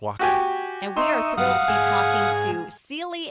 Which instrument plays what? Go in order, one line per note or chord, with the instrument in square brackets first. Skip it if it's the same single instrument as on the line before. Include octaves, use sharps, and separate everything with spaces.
[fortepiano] F#4 G4 G#5
[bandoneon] D#4 [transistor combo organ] D#5 E5 C#6 [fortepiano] C6
[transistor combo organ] G2 F#3 [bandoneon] F5 F#5 D#6
[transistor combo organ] G#2 G#4 G#5